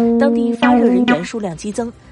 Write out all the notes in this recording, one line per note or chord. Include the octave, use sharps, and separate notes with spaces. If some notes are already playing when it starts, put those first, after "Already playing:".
Already playing: A#3
B3
A#3
B3
B3